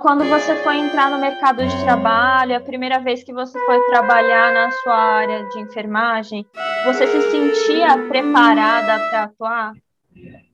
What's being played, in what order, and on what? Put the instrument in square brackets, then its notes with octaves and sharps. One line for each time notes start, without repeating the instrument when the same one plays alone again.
[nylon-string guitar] F4 C#5 [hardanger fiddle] G#4 D5
[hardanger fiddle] G5
[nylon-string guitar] F#2 [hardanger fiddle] C4 C#5
[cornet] B4
C5
B4
[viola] E5 F#5
G#4 A#4
A4
B3
D4
E5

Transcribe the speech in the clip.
quando você foi entrar no mercado de trabalho, a primeira vez que você foi trabalhar na sua área de enfermagem, você se sentia preparada para atuar?